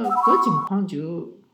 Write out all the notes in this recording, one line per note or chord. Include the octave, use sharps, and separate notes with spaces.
F#5
E6
B5
C#6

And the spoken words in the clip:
搿情况就